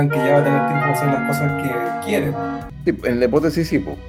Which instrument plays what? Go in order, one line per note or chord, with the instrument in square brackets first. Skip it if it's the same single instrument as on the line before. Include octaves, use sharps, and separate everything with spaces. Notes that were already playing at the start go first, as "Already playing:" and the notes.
[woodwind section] B2 A#4
A#3 C#4 B4
B2 F5
D#5
F5
A#3 C#4
F#2
D#3 A#3 C#4
F#2
D#3 A#3 C#4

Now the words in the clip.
en que ya va a tener tiempo para hacer las cosas que quiere. sí, en la hipótesis sí, po.